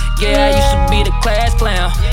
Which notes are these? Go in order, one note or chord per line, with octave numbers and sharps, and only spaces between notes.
C#4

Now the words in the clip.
yeah, I used to be the class clown.